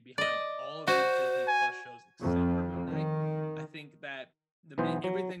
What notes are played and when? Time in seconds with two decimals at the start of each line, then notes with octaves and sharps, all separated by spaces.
0.18 D5 D#5
0.88 F#4 C5
1.48 G#5
2.21 F2
2.89 D#3
4.78 B1 E3 B3 C5
5.04 F#3